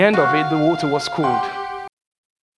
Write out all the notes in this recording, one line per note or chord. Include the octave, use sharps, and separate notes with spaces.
F#4 F5
G4 F#5 G5 C6